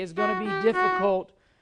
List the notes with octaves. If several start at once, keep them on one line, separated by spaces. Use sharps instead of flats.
F#4
G4
F#4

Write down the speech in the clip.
is going to be difficult